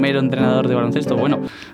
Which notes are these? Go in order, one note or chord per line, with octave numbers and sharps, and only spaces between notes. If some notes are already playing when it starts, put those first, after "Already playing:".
Already playing: C#3 F3 A#3 C#4
C#3 F#3 A3 C#4
D3 G3 C4 C5 D5
C#5 D#5
C#5 D#5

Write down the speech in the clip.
mero entrenador de baloncesto, bueno,